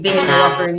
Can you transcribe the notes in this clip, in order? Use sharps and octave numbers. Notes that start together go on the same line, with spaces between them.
C#3
G3
C#4
B2
C#3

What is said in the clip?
being in the locker room